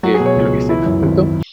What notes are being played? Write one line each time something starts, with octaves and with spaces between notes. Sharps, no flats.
F#3 F#4
G#4
B2
C#5
C#2
C#2
E3 E4
F#2
G#1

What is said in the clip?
que, que, lo que sea, ¿cierto?